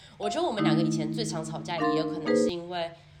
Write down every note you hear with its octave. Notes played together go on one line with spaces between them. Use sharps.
F5
D#3 A3 D#4 E4
D4 D#4 A#4 F5 C6 A6
A#3 D#4 G#4 B4 C5